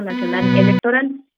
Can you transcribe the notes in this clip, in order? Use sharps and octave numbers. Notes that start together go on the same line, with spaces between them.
B3
B2 F#3
F#3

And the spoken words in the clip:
Nacional Electoral.